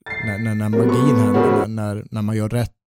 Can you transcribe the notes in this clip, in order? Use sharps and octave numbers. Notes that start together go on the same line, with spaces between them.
A6 C7
F#3 G3 B3 C4 A#4
A4 C#6
C#3 E3 F#4 G#4 A#4 C5 C#5 F#5